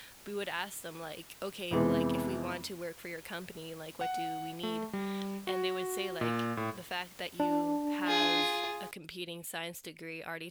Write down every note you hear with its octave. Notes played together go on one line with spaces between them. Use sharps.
F2 C3 E3 G#3 B3
F#5
A3
G3
F#4
A#2
A2
D4
F4 G#4